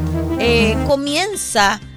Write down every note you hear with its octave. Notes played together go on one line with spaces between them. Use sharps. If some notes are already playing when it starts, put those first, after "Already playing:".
Already playing: E2 D#3
E4
E4
C4
D#2 D#3 A3
G#3
A3
C4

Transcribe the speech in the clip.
eh, comienza